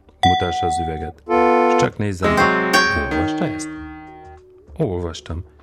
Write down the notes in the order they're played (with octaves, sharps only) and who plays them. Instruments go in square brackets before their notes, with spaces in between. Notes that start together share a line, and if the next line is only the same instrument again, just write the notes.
[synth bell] F#5
[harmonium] B3 F4 A4
[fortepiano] C3 G#3 E6
[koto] F#3 C4
C#5 G5
[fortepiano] D#3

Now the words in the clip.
Mutassa az üveget. És csak nézzen ide. Olvasta ezt? Olvastam.